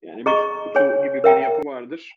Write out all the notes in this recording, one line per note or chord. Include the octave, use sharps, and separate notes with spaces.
G#4 D#5 A#5 C#6
G#4 C#5 G#5
A#4 E5 G5 A#5